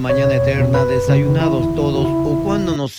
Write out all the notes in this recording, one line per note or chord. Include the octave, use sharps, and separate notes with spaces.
B2 C#5
E2
E2
B2
F#2 B4
G1
C#3
E3
D3 E4
E2
E2
D3
F#4
C#3 E4
E2
E3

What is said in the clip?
mañana eterna, desayunados todos, o cuándo nos